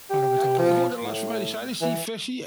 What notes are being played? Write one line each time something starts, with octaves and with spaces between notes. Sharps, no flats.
G4
F3
A2
E3